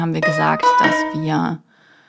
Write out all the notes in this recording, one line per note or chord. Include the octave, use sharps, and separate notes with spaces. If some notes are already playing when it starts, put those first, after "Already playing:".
D#5
B4
D#4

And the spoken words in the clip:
haben wir gesagt, dass wir